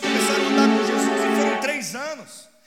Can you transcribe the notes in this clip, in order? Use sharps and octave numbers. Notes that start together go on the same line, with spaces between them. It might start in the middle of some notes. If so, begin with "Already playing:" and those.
G#3 A3 C#4 F#4 G4 A4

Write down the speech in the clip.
começaram a andar com Jesus e foram três anos.